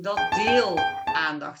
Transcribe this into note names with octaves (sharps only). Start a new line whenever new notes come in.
G5
A5
G5
G5
A5